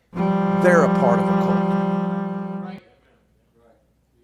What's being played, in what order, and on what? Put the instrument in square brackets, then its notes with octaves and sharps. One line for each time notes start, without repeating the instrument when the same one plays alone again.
[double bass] F3 G3